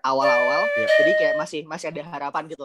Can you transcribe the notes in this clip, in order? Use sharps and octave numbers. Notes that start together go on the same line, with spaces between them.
D5
D#5